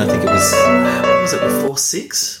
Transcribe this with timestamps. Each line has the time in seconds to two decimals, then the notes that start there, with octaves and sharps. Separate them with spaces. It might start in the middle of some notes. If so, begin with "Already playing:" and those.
Already playing: F#2 D3 G3 B3
0.09 D5
0.27 E5
0.41 D5
0.53 C#5
0.65 B2 F#3 B3 E5
0.85 D5
1.04 C#5
1.42 D3 G3 B3 D5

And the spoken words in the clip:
I think it was what was it before six?